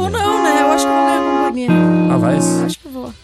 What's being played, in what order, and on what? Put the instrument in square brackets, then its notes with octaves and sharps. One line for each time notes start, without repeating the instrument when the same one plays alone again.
[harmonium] C#4 F4 G#4
[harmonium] G2 [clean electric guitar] F3 D#4
[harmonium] A#2 C#4